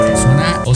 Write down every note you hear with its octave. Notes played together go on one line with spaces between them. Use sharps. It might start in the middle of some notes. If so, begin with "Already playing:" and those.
Already playing: A2 D5
F#3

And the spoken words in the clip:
persona o